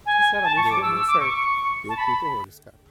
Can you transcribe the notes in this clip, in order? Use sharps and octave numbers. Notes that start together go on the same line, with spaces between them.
G#5
A5
C#6
D6
E6
E6
D6
C#6
A5
B5